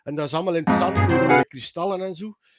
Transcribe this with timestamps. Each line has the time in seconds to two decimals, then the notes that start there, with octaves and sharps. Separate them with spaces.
0.67 F2 G#2
0.95 G2 A#2 C#4 G#4
1.09 C3 F#3 C4 C5
1.29 F#4 G#4 B4 F5 F#5